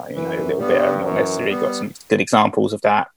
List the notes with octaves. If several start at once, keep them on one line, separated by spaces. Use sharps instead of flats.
F#2 E3
G2 G3 B3
F#2 E3
G3 B3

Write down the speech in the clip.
You know, a little bit. I've not necessarily got some good examples of that.